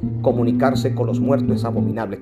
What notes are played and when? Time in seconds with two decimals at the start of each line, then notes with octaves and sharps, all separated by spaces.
0.03 A#2 A#3
0.32 A#3
0.39 B3
0.75 A#2 A#3
1.12 B3
1.48 A2 A3
1.62 A#3
1.76 A3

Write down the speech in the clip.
Comunicarse con los muertos es abominable.